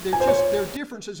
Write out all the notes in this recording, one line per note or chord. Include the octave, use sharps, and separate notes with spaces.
G#5
C5
C#5